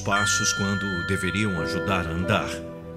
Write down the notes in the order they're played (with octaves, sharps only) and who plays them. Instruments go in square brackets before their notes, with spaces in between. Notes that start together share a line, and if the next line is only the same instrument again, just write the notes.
[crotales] F6 A6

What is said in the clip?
passos quando deveriam ajudar a andar.